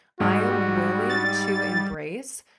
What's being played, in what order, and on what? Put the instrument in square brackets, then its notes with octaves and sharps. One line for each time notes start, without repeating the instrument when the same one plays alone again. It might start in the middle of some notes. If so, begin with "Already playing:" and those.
[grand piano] G#2 [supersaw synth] G3 [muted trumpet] F#4
[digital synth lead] A6